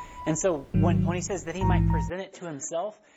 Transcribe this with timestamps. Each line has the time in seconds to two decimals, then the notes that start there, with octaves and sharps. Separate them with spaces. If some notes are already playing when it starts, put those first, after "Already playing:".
Already playing: B5
0.74 G#1 G#2 D#3 F#3
1.61 A#1 G#2 E3 A#5
1.90 A#5